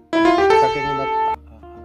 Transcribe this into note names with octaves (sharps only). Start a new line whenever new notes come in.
E4
F4
G4
A4